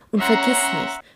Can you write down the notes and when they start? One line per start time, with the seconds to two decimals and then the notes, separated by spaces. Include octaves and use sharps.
0.17 C#4 E5 F#5 A#5 C6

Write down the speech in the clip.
Und vergiss nicht,